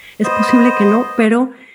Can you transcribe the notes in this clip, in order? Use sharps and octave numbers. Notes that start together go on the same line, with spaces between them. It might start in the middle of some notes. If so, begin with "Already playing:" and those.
B3 C5 D#5